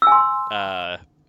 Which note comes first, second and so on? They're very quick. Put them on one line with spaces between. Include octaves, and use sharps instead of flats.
E6 G#5 C6